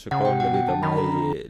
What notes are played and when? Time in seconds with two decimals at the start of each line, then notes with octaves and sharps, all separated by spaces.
0.11 C#3 F#5
0.25 C3 G5
0.40 B2 F#5
0.54 G5
0.68 D3 A5
0.83 D#3 B5
0.97 D3 A#5
1.12 A#5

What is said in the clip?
så kommer de och med i